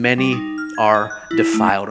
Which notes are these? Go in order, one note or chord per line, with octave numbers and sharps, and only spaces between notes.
G3
D#4
F6
G#6
D#5
F#6
E4
A3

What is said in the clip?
many are defiled.